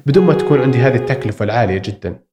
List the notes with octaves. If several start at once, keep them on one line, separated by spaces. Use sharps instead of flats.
F#4 G#4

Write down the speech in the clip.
بدون ما تكون عندي هذه التكلفة العالية جدا